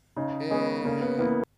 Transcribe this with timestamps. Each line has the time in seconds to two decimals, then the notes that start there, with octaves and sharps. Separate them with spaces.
0.16 C#3 D#4
0.50 G#3 B3 C#4 D#4 G#4
0.84 C#3 A#3
1.01 B3
1.18 E3 A#3 B3 E4